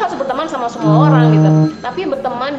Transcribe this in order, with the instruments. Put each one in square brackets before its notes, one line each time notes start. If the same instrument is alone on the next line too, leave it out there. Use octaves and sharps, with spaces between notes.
[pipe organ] D#3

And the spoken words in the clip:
harus berteman sama semua orang gitu. Tapi berteman